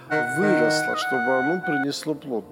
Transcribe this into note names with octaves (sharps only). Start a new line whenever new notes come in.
D#3 F#5
F#5
D#3
D#5
F#5
F#5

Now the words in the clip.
выросло, чтобы оно принесло плод.